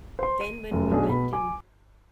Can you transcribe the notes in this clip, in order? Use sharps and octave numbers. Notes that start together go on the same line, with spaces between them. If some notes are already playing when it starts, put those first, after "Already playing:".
C5 C6
D#7
F1 F#2
B1 D4 G#4
B2 B5
G#5 D6